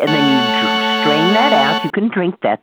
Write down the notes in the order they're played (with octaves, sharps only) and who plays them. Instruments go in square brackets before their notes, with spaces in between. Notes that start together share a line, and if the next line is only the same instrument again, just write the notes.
[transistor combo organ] A3 C#5 F#5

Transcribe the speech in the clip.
And then you strain that out. You can drink that.